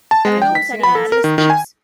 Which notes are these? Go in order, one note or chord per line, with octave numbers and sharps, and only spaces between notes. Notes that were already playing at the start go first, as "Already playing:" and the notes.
A5
G#3
G5
B6
B5
A4
A#4
D#3
D#3
G#5